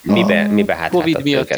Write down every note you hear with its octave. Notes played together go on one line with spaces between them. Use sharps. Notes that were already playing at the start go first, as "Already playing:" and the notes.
G#3
F#3
G#3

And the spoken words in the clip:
Mibe, mibe hát Covid miatt őket?